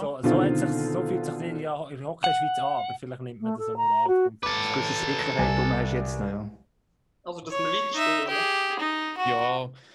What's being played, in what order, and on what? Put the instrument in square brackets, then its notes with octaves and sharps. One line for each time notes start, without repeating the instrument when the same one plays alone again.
[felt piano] B2 D3 D#3 C4 F4
[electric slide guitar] F#5
[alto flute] A3
A4
A#5
F#4
[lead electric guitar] A4 B4 [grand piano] D6
[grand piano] C2 G#5
[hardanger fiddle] C#5
D#4 E5
G4 G#4
D#4
F#4